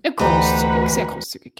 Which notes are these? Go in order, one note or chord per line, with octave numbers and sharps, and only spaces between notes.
D2 E3 D#4 F#4 G4 B4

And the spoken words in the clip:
Großzügig, sehr großzügig,